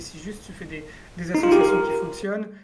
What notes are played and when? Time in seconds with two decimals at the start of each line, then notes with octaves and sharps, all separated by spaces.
1.35 D#4
1.43 F4
1.52 G4
1.61 A#4